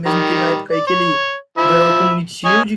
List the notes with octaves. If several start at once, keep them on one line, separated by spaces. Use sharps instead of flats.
D#3 G3
D5
C#5
F3 E5 B5
C#5 D#5 G#5